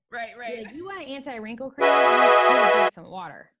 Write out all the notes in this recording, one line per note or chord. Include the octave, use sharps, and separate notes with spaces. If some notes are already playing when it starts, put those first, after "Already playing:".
F#4 G#4 B4 D#5 E5